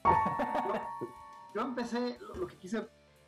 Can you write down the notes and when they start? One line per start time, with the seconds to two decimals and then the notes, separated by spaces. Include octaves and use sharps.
0.05 A5 A#5 C#6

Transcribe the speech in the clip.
Yo, yo empecé, lo, lo que quise,